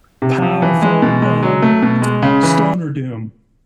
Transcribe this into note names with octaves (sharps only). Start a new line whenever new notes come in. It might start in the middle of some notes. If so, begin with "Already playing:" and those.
C3
F3
E3
G#3
B2
G#3
F#3
A3
B2
G#3
C#3
E3